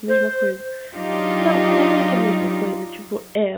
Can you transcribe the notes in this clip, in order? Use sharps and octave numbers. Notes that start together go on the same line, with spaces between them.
C5
F#3 D4 D#4 F4 G4